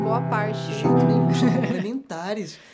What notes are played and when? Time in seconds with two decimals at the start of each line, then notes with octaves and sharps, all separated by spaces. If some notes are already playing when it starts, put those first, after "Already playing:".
Already playing: C3 E3
0.84 C3 E3 B3